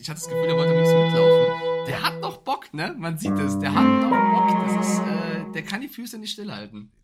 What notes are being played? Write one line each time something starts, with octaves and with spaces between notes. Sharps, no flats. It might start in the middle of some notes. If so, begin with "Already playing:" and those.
E3 B4
G2
A3 C4
F#3 G#3 A#4